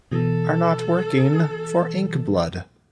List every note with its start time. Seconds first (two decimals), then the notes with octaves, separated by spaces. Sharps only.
0.12 B2 E3 A4